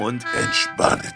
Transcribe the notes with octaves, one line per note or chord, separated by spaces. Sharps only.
E4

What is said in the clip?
und Entspanne